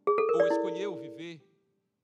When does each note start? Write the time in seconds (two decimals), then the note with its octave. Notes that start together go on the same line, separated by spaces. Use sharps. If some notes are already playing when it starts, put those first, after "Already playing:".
0.07 G#4
0.18 A4
0.29 A#4
0.40 D5
0.50 E4